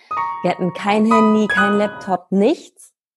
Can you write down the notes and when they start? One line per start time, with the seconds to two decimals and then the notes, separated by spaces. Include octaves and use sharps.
0.11 D#6
0.17 A#5 C#6
1.11 B5 D#6
1.50 G#6
1.57 D#6 F#6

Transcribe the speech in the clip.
Wir hatten kein Handy, kein Laptop, nichts